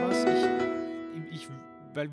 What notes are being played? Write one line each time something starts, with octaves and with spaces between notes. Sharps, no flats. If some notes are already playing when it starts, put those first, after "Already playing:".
Already playing: A3 B3
E4
F#4
F#4
E4